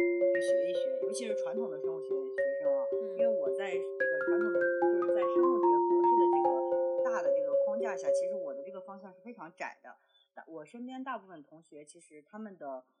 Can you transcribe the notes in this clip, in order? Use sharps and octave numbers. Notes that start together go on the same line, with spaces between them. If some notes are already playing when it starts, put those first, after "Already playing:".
Already playing: F4 C#5 C7
C#5
A#6
C#5
C5
G4
C5
G4
G4
G4
C#5 A#6
C#5
G4
C#5
G4
G4
C5 G#6
F6
F4
F6
C5
G6
F4 G#5
D#6
C5
C#6
F4
C6
F4 A#5
F4
A#5
F4
G5
C5 G#5
C5
C5
C#5
C#5
G4
C#5